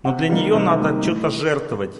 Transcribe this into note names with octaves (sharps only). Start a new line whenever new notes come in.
C3 F#5
D#3 G3 A#3 F5
C3 D#5
D#3 G3 A#3
A2